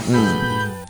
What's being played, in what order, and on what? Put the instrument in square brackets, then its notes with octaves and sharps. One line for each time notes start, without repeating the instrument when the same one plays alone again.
[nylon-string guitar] F#4 G#4 A4 [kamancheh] B4 [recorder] B5 [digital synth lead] G6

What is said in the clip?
うん。